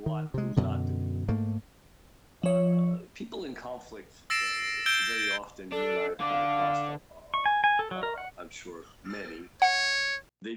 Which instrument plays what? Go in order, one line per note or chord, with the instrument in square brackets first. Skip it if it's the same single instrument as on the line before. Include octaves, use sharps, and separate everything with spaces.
[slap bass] D#3
C3 G#3
F#2 B2 D3
G#2 A3 A#3
[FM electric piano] F3 C#5
[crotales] E6 A6 A#6 C7 D7 E7
E6 G6 G#6 D7 G7
[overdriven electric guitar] D4 [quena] A4
[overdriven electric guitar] D3 D4 [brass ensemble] F5 [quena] D6
[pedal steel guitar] C#6
G#5
G#5
A4
F#3
A#4
F#5
[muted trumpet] C#5 [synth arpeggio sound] F#5